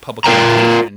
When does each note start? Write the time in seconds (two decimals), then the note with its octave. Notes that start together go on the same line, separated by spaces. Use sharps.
0.24 F4 A#4 G5 A#5